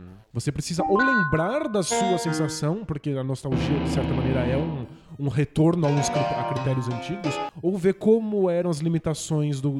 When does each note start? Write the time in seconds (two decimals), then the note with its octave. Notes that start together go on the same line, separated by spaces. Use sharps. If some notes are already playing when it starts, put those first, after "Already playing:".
0.79 D#4 G5
0.95 C6 F#6
1.91 A#3
2.26 D#3
3.52 D#2 C3 E3
5.84 D3 A#4
5.97 F#3 A#3 B3 F#4
6.14 D#3 G3 F4 D5
6.56 C3
6.91 F3
7.24 E3 D4 G#4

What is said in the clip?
Você precisa ou lembrar da sua sensação, porque a nostalgia, de certa maneira, é um, um retorno a, uns crit- a critérios antigos, ou ver como eram as limitações do,